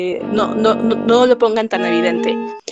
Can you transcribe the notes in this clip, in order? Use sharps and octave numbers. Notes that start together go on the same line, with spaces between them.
G1 A#3 D4
A#3 D#5 G#5
G#4 A5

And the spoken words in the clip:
no, no, no, no lo pongan tan evidente